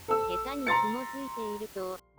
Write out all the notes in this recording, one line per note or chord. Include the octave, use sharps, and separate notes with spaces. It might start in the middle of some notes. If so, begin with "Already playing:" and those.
A4 E6
A#5 C6 A6 C#7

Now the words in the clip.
下手に紐づいていると、